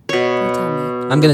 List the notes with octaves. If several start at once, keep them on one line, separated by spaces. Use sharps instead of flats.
B2 C#5